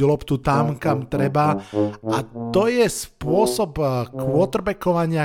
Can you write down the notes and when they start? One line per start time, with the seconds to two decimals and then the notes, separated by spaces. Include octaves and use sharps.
0.53 A#2
0.84 A2
1.13 G2
1.43 G2
1.73 G#2
2.04 A2
2.33 A#2
3.23 B2
4.14 C3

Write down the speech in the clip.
loptu tam, kam treba. A to je spôsob uh, quarterbackovania,